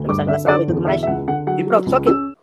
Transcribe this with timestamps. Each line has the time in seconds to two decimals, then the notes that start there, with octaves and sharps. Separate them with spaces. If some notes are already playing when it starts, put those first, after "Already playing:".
Already playing: D2
0.08 G2 D6
0.28 D3 E5
0.48 D3 D5
0.68 E2
0.88 B2 E5
1.03 E5
1.07 C#2 F#5
1.28 D3 F#5
1.47 F#3 F#5
1.67 F#3
1.86 C#2
2.07 C#4 E6